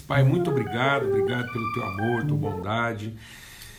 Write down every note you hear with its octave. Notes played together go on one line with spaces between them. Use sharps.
C3
F4
G#4
F#5
A4
G4
F#6
D6
G5
D3
A4